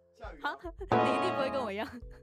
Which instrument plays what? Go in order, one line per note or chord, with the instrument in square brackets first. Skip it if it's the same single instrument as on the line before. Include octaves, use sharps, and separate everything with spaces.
[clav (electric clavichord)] A#2 A3 B4 [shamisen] F#3 [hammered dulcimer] G#3 E4 [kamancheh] C#4 D#5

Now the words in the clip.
下雨。好，你一定不会跟我一样。